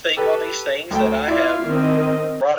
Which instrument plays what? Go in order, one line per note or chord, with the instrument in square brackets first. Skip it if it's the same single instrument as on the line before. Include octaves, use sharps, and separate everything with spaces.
[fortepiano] G4 A4 B4
D2 A3 G5
[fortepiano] E4 D5 [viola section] F4 F5
[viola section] D#3 C4 D#5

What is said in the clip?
think on these things that I have brought